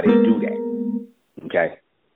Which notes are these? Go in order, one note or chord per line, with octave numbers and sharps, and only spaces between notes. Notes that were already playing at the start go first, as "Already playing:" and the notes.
G#3 A#3 B3 A#4